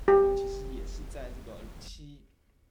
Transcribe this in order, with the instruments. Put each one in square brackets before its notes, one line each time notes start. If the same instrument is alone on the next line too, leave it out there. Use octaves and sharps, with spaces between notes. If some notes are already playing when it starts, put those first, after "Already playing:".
[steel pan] G4